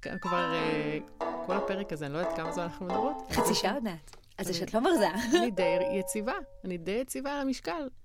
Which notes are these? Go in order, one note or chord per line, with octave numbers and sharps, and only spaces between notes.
A6
A5 B5 C6 E6 A6
C4 D5 F5 G6 A6
A3 A#3 D4 A4 C5 A5
E3 B3
F3 G#3 C#5
E3
D4
C4 A4
G#4 A#4 B4
E5 A#5
C#5 G5 A#5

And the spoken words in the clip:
כבר אה, כל הפרק הזה, אני לא יודעת כמה זמן אנחנו מדברות. חצי שעה עוד מעט. אז זה שאת לא מרזה. אני די יציבה, אני די יציבה על המשקל,